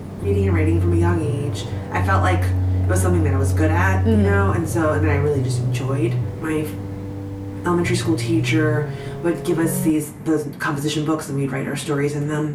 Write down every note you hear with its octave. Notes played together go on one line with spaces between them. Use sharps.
F#2
G2
B2
A#2
G2
G2
F#2
A#2
G2
A#2
G2
F#2
G2
B2
B2
G2
B2
A#2
B2
C#3
F#3